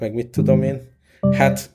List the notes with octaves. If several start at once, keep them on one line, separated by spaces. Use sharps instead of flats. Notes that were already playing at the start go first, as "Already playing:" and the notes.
G#2 D#3 G#3
F2 C3 G3 D5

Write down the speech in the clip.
meg mit tudom én. Hát